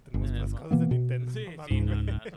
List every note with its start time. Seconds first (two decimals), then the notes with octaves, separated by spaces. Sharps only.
0.14 G1
0.71 B2 E3 A#3 B3
0.91 B2
1.71 C#2 G#2